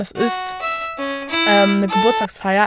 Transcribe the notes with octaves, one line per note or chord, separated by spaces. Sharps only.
F#4
E5
C#4
E4
A4